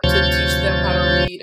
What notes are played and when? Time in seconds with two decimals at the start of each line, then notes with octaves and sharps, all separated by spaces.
0.04 D2 C3 F3 C#5 G6 A6